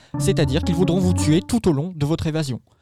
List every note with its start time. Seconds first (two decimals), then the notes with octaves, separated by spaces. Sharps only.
0.14 C#3 D4
0.44 E2 D4
0.63 C#4
0.74 D3
0.83 C#4
1.03 F#2 C#4
1.18 D4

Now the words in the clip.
c'est-à-dire qu'ils voudront vous tuer tout au long de votre évasion.